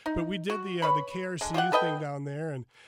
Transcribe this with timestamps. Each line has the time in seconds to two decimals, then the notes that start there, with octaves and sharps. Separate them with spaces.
0.06 D#4
0.50 F#4
0.82 B4 C#5 B5
1.41 D3 G#3
1.54 F4 G4 C5 F#5
1.72 A4 B4 D#5 G5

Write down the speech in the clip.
But we did the uh, the KRCU thing down there, and